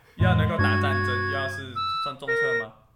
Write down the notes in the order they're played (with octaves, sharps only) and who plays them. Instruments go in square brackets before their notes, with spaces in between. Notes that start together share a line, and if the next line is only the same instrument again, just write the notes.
[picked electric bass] F2 A2 E3 [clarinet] G#3
[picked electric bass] G2 G#3 D4 [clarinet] F#4 [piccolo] G#6
[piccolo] G#6
E6
[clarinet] A#4 [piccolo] A#6